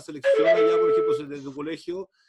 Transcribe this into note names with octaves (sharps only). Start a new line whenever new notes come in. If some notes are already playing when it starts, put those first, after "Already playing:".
C#5
A4
E5
A4